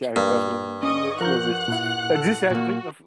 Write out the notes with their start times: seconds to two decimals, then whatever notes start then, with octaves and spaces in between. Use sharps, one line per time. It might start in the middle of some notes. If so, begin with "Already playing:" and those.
0.16 G2 A#3
0.83 C#4 D#5 C#6 D#6
1.21 F3 A#4 F#5 A#5 C#6 F#6 G6
1.68 A#2 E4
2.15 A4
2.50 A#2 A#3 F#4